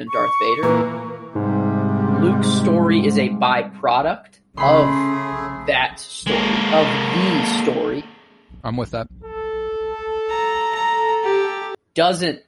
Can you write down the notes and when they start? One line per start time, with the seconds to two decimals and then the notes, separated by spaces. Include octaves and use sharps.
0.09 C#6
0.63 A#2 E3 A#3 B4
1.35 G#2 C3 G3
4.57 C#3 A3 G#4 B5 C6
6.27 G#3 A#3
9.24 A4
10.30 A#5
10.75 A#5
11.24 G4